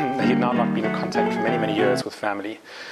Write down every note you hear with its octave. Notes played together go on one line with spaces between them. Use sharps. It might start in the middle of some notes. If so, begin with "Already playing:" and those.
Already playing: G4
D3 G3 A#3
D#3 G3 A#3
D#3 F#3 A3 F#4
A#2 F#3 A3 G#4
A4
G#4
C3 E3 A3 G4
C3 E3 A3 F#4